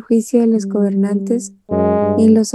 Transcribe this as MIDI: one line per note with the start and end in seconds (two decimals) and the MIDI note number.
0.56 1.54 55
1.71 1.95 42
1.71 2.26 56
2.02 2.34 43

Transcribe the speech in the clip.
juicio de los gobernantes y los